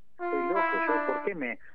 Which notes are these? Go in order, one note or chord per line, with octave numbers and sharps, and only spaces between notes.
F4
E4
D4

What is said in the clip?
Estoy loco. Yo, ¿por qué me,